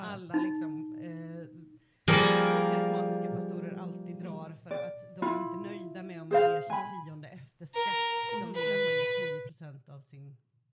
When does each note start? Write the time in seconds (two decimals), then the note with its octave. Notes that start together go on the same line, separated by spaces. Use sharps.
0.34 D#4
2.08 F3 G3 A#3 G#4 A#4
4.71 D5
5.22 E4 F4 B5
6.31 G#4 C5 F5
6.70 G#5 B5
7.74 A#4
8.55 B4